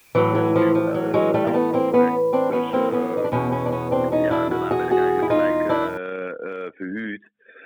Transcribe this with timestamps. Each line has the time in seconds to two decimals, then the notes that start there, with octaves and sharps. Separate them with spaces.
0.15 A2 E3 F#3
0.35 F#3
0.56 F3
0.75 F3
0.95 F#3
1.14 F#3 G#3
1.34 G3 A3
1.47 A#3
1.53 A3 B3
1.74 A#3 C4
1.93 B3 C#4
2.33 C4 D4
2.52 B3 C#4
2.73 A#3 C4
2.92 B3 C#4
3.17 D#4
3.24 D4
3.32 E2 B2 B3 C#4
3.52 B3 C#4
3.66 D4
3.72 B3 C#4
3.91 C4 D4
4.12 C#4 D#4
4.31 D4 E4
4.50 E4 F#4
4.71 F#4 G#4
4.91 F#4 G#4
5.22 E4
5.30 D#4 F4
5.69 D4 E4